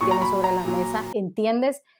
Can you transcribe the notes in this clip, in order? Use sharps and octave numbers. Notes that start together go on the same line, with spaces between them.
A#2 F#3 C#6
A#5
B5
A#5
A#2 F#3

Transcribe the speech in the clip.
tienes sobre la mesa, entiendes